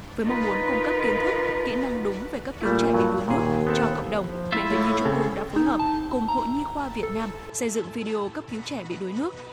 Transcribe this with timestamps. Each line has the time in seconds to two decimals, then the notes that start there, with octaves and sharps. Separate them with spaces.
0.23 D#4 F4 A#4 B4
2.61 A#2 G3 A3 E4
2.93 G2 F#3
3.28 D#2 A#2 G#4
3.67 B3 C4 A4
4.24 F3
4.52 E4 F4 E5
4.70 A2 A3
5.05 C#3 C4 G#4 A4
5.56 D#4
5.79 A5
6.28 A#5
7.03 A4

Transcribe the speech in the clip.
Với mong muốn cung cấp kiến thức, kỹ năng đúng về cấp cứu trẻ bị đuối nước cho cộng đồng, Bệnh viện Nhi Trung ương đã phối hợp cùng Hội Nhi khoa Việt Nam xây dựng video cấp cứu trẻ bị đuối nước.